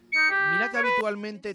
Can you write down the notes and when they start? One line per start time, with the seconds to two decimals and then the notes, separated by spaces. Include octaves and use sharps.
0.12 D#4 C#7
0.30 G4
0.75 C#5
0.83 B4